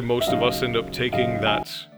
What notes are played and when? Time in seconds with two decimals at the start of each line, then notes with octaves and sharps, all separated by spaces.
0.21 E5
0.27 D#2 C#3 F#3 D#5 F5
1.13 D#2 C#3 F#3 D#5 F5
1.47 G#5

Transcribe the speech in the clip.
most of us end up taking that